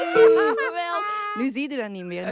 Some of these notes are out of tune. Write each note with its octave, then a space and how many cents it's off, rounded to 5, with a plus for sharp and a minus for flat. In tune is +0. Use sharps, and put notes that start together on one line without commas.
A4 +40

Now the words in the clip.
ja, wel. Nu zie je dat niet meer.